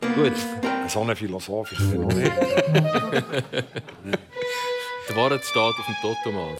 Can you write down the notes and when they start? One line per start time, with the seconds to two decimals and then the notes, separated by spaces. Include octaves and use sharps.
0.02 A#3 B3
0.63 C4 A#4 G5
1.64 F6
1.78 G2
1.92 F2
2.04 F#2
2.23 F4
2.36 C5
2.50 C#5
2.67 D#3
2.84 D#5
3.01 A3
4.35 B4
5.07 D5
5.46 D6
5.83 G#5
6.24 B4